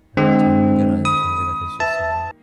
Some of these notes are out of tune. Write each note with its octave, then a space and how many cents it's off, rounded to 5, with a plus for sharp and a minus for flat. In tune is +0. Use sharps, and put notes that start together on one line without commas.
D3 +40 G#3 +0 C4 +0
B5 +0 D#6 +20
B4 +20 E5 +0 A5 +0